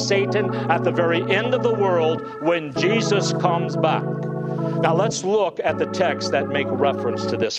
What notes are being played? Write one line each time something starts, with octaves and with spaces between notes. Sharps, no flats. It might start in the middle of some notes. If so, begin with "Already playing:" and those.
Already playing: B2 A3 C#4
F#4
A4
G#4
F#4
A4
A4
C#3 E3 A3 E4 G#4
F#4
E4
F#4
E4
F#4
F#4
E4
G#2 F#3 C#4 A4
G#4
E4
F#4
G#4
A4